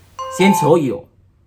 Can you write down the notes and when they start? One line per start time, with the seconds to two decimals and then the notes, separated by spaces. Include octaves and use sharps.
0.19 C5 C6
0.40 G#5 A5